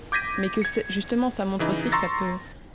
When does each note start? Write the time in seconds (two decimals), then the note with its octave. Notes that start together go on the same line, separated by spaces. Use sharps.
0.12 D6 G6 G#6 A#6 B6 D#7
0.62 G#6 C#7
1.59 C#3 E3 D#4
1.92 A#5 C6 C#6 E6 A6 A#6